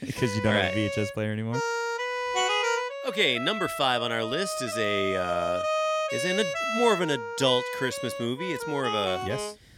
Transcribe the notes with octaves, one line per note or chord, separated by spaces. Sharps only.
B4
C#5
A#4
B4
F#4
G#4
A#4
B4
C#5
E5
D#5
E5
D#5
D#5
C#5
E5
A#4
A#4
B4
C#5
B4
A#4
G#4
F#4
G#3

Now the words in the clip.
Because you don't All have a VHS player anymore. Okay, number five on our list is a uh, is an a, more of an adult Christmas movie. It's more of a Yes.